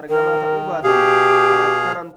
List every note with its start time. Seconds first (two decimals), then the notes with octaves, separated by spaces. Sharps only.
0.10 D#3 A#4
0.83 B2 G4 G#4 F5